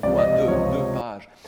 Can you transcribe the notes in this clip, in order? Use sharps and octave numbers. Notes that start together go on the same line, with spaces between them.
C#2 C3 F3 D5
D#5
D#5
C#2 C3 F3 C#5